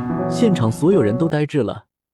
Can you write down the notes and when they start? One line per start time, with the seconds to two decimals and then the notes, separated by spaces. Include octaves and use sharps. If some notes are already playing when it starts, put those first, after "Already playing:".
Already playing: B2
0.10 E3
0.18 F#3
0.92 F#3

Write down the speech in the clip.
现场所有人都呆滞了。